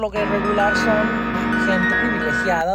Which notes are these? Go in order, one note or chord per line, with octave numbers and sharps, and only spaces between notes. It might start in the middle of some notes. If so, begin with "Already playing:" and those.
G#1 G#2 F#3 A#3 B5
D#6
F#6
G#1 G#2 F#3 A#3
G#1 G#2 F#3 A#3
F#6
A#6
A#6
G#1 G#2 F#3 A#3 G#6
F#6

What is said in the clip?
lo que regular son eh, gente privilegiada,